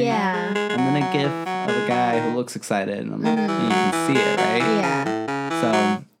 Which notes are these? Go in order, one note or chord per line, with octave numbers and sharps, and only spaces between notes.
F#3
G#3
G#3
G#3
F#3
F#3
E3
F#3
G#3
F#3
D#3
D#3
D#3
E3
F#3
E3
G#3
F#3
E3
C#3
A2
C#3
E3
F#3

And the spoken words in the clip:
yeah. And then a gif of a guy who looks excited and i'm like and you mm-hmm. can see it right? Yeah. So